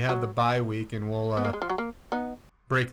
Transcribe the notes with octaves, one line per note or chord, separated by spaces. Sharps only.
F#3
B3
A#3
G#3
F3
F#3
A#3
B3 D#4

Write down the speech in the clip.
have the bye week, and we'll uh, break